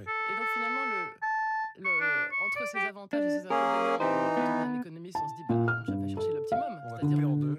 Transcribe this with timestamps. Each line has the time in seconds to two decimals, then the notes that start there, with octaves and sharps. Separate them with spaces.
0.07 A4
0.40 A4
1.22 A5
1.85 C#6
2.00 D4
2.32 C#6
2.56 D5
2.75 G4
3.13 D4
3.50 A#3 C#4 G#4 A#4
4.00 E3 C4 D#4 G4 C5
4.37 B3 B4
5.15 A5
5.49 A#2
5.68 F6
5.88 G2
6.17 A4
6.52 F5
7.02 D3